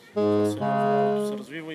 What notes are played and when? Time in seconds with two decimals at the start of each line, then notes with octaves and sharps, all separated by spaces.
0.16 G#2 G#3
0.61 C#3 G#3